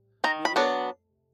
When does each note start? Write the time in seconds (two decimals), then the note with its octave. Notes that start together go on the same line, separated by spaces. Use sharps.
0.24 D#3 A#5
0.45 B5
0.56 F#3 B3 D4